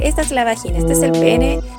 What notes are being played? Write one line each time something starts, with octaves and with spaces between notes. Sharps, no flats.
E3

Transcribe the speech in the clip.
Esta es la vagina, este es el pene